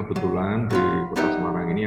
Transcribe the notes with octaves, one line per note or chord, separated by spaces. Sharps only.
F#3
F#3 B3 F4
G3 B3 D#4 G4 A#4 E5